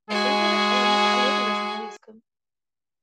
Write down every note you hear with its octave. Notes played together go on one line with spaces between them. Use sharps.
G#3 F#4 G#4 G#5